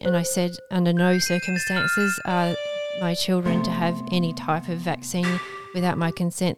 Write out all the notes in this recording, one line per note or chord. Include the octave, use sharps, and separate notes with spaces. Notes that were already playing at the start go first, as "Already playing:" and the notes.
C5
G6
C7
D#7
E7
A6
F6
E7
D5
C3 A3 B3 C6
G4